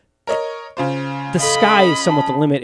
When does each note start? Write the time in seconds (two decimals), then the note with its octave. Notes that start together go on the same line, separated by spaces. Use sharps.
0.27 A#4 C#5 D#5
0.77 C#3 F4 C5
1.40 A4 D#5 F5 B5
2.09 A5